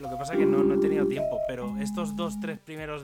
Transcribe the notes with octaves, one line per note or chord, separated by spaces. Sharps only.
F5
G3 G#3 C#4 D4 F4 G4
D#5 E5
G#3